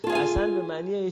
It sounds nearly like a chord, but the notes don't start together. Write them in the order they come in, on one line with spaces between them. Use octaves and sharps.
A4 F4 G#4 F5 G#5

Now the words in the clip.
اصلا به معنی یه